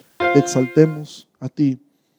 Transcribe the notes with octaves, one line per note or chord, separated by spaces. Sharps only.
F4 C5 F5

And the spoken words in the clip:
Te exaltemos a ti,